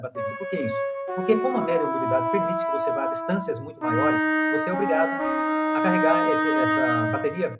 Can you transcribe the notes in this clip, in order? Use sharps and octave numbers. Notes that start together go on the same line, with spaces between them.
C#5
F#4
E4
D#4
C#4
D#4